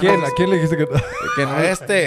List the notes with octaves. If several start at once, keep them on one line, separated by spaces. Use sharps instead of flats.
B4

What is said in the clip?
quién? ¿A quién le dijiste que.? que no- A este.